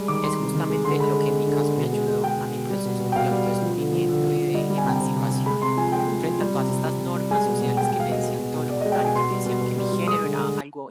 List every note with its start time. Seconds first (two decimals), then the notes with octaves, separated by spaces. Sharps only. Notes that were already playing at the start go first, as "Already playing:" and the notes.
Already playing: G3 G#3
0.08 D#3 D6
0.23 D#3 C6
0.39 C3
0.55 D#3
0.70 G#3
0.85 D3 C6
1.00 G#3 B5
1.16 G#3
1.31 G#3
1.47 D3
1.62 G#3
1.77 B2
1.93 G#3
2.08 G#3
2.24 G#3 G5
2.39 B2
2.54 B2
2.70 G3
2.85 B2
3.00 B2
3.12 G5
3.16 B2 F5
3.31 G3
3.47 B2
3.62 F3
3.77 D3
3.93 F3
4.08 D3
4.23 F3
4.38 D3
4.54 G3 D#5
4.70 G3
4.78 G#5
4.85 C3 G5
5.00 C3
5.16 C3
5.30 C3
5.46 G#3 B5
5.62 C3 C6
5.77 F3 G#5
5.92 G#3 G5
6.08 G#3
6.23 F3
6.39 G3
6.54 C3
6.70 C3
6.84 G3
7.00 C3
7.15 G3
7.31 G#3 G#5
7.46 B2
7.62 B2
7.77 G#3 G5
7.89 G5
7.92 B2
8.00 F5
8.08 B2 D#5
8.24 G#3
8.39 B2
8.54 B2
8.69 B2 D5
8.81 D#5
8.85 G#3
8.92 G5
9.01 B2 G#5
9.15 B2 C6
9.31 G3
9.46 B2
9.61 B2
9.77 G3
9.93 G3
10.07 G#3 D#6
10.23 D3
10.39 G#3